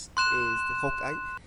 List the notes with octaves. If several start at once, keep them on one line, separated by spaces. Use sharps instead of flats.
C6 F#6 E7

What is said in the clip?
Este, Hawkeye